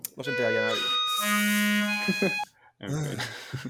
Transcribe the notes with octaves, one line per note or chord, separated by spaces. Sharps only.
B4
D#6
G#3
G#5